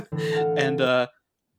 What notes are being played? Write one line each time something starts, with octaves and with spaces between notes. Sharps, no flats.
A2 D3 E3
D5 F5 F#5 A5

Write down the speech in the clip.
and uh,